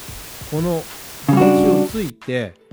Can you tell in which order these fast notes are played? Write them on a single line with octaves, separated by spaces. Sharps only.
C#3 G3 F#4 D4